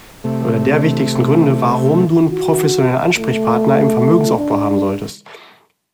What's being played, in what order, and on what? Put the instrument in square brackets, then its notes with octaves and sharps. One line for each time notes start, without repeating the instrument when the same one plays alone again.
[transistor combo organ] C3 A3
[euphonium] F#4
A3
D4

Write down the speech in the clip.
oder der wichtigsten Gründe, warum du einen professionellen Ansprechpartner im Vermögensaufbau haben solltest.